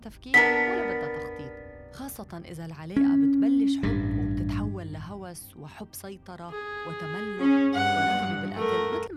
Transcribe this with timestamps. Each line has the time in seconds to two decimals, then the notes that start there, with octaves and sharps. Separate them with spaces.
0.34 B3 D4 A#4 B6
2.96 C#4
3.83 A1 G2
6.50 G#4
7.39 C#4
7.73 G2 F#5
8.54 A3 A#4